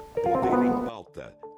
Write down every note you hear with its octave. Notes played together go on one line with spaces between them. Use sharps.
A#4
F4
C4
F#4
B3